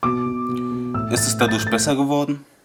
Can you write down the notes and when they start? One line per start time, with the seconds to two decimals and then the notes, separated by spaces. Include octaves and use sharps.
0.03 B2 D6
0.26 B2
0.49 B2
0.71 B2
0.94 A2 E6
1.17 A2 A6
1.40 A3 G6
1.48 A6
1.58 G6
1.63 A2 A6
1.76 G6